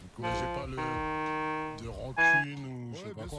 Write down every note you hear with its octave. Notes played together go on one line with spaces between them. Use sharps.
F3
D#3
E3 G#5